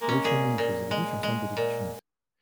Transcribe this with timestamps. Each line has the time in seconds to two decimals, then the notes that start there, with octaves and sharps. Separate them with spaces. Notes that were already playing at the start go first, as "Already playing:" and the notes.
Already playing: G#3 A#3
0.09 C#4
0.24 A#2 G#4
0.58 A#2
0.91 G#3
1.23 G#3
1.57 A#2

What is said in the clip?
Я лучше ему ишу заведу, чем сам буду это чинить.